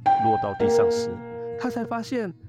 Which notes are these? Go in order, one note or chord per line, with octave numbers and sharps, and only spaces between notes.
G5
A#3